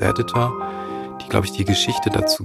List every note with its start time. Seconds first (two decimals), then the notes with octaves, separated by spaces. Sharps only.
0.07 F2 D#6
0.34 C6
0.47 G3
0.61 G5
0.88 C2
1.28 G3
1.68 A#2 F5
1.87 A#5
1.95 G5
2.08 D#4
2.21 D#5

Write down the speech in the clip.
Editor, die, glaube ich, die Geschichte dazu